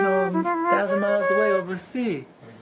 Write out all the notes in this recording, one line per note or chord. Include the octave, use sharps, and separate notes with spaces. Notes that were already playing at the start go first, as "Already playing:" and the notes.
Already playing: G4
E4
F4
E4
F4
C#5
D5
C#5
C#5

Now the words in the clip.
know a thousand miles away over sea."